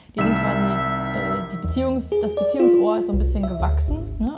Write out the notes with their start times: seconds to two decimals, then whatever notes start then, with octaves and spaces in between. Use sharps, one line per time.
0.18 C2 D#3 E5 E7
1.65 E2
2.12 G#4
2.37 D5
2.60 F4
3.13 C2
3.43 E5
3.60 D2
3.88 G#1